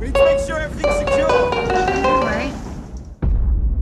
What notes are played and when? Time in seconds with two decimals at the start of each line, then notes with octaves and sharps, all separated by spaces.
0.15 C#5
0.84 D5
1.07 C#5
1.29 B4
1.52 A#4
1.70 F#4
1.88 G4
2.04 C5
2.22 D5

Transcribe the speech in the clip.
We need to make sure everything's secure. Don't worry.